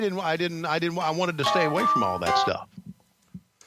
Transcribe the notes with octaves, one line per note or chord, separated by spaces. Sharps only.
A5
D5 D#5 G#5 C#6
D#4 A5 D6
G4 C5 F#5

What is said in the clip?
didn't, I didn't, I didn't, I wanted to stay away from all that stuff.